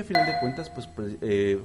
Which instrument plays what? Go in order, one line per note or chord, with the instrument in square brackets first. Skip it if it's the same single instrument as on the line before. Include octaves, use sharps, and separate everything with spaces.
[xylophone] F5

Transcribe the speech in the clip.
a final de cuentas pues eh,